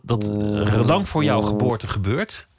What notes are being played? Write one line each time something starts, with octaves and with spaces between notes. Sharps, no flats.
G#2
G#2